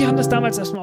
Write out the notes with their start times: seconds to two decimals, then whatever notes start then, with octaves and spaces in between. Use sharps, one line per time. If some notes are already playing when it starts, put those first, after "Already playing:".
Already playing: C#3 G4
0.10 E3
0.35 E3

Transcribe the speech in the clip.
die haben das damals erstmal